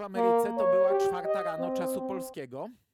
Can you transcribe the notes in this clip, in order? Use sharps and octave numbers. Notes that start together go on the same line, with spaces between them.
A#3
C#5
G4
D#5
C4
C4